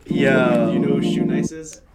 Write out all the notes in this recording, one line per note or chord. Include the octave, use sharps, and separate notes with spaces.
E3 F#3 G#3 A#3 D4 F4